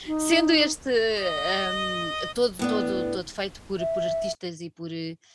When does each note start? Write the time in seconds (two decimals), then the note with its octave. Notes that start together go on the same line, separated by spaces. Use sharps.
0.07 D#4
1.20 D#5
2.59 A2 B3 D4
3.79 E5